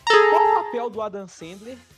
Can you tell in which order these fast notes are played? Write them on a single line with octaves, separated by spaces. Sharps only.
A#5 A4 G#4